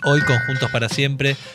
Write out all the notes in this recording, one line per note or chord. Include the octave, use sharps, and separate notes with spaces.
F#6
G6
A#6
C7